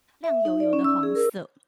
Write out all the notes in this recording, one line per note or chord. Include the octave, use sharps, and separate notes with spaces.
E5
D#4
D5
C#4
E6
G#4
A#4